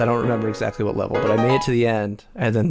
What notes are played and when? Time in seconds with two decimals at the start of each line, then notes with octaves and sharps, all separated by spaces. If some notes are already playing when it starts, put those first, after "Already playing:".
Already playing: G#4 B4
0.23 B2 A#3 C#4
1.14 B2 A#3 C#4 G#4 B4
1.26 A#4 C#5
1.38 D#5 G5
1.49 G#5 B5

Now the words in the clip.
I don't remember exactly what level, but I made it to the end, and then